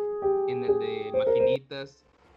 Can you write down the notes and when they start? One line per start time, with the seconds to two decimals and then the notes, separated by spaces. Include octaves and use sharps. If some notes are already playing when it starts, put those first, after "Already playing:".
Already playing: G#4
0.22 G4
0.68 G#4
1.14 C5
1.27 A#4
1.40 C5